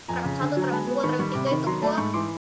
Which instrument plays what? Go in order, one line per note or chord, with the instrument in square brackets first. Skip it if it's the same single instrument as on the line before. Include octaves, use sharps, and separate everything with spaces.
[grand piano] F2 [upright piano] G#5 A#5
[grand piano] C#3
D3
F#3
[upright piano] A#5
[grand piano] G#3 [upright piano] A5 B5
[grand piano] B3
[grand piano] D#3 [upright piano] B5 C#6
[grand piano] G3 [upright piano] C#6
[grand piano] C3 [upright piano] D6
[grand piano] D#3 [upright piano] B5 C#6
[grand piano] F#3 [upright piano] A#5 C6
[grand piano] A3 [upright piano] A5 B5
[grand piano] G#2 [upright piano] B5 C#6
[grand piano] E3 [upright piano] C6 D6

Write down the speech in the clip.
Tryout satu tryout dua tryout tiga itu gue